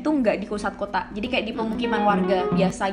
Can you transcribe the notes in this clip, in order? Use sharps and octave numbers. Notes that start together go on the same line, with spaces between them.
A#4
G#5
F#3
F#4
G#4
F3